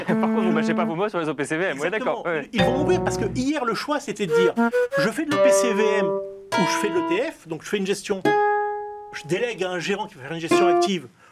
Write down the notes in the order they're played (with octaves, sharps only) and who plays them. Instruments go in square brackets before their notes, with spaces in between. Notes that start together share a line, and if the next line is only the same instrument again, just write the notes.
[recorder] A3
[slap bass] B1 A#2 E3 [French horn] F#3 [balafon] C5 D5 G5
[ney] A#4
A#3
B4
C#5
[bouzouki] G3
E4 A#4
[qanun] G#4
F4 D6